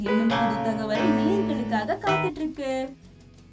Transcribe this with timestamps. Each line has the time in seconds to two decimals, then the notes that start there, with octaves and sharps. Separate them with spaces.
0.06 G#3 B4
0.30 A#2 C#3 A3 A#3
0.95 A2 D3 E3 A3 D#4
2.07 D#3 B4 E5